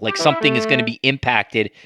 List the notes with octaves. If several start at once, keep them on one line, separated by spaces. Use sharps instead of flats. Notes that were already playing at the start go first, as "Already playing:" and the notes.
G4
E3
E4
A3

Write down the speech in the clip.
Like something is going to be impacted